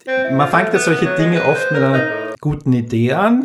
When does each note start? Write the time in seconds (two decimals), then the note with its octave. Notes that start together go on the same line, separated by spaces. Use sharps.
0.08 C4
0.24 E4
0.39 F4
0.52 A3
0.74 B3
1.05 F#3
1.19 G#3
1.34 B4
1.55 C5
1.74 A#4
1.93 D#4
2.09 A2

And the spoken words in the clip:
man fängt ja solche Dinge oft mit einer guten Idee an.